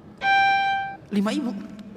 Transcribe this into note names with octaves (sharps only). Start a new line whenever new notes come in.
G5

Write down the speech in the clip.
Lima ibu?